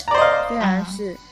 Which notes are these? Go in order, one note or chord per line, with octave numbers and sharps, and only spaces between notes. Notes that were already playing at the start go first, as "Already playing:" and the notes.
C5 D5 D#5 F5 A#5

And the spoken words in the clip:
虽然啊是